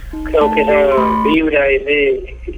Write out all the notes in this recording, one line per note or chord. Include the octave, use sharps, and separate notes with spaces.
D#4
A3 A5
G4
C6
A3 B5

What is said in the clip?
creo que esa vibra, ese,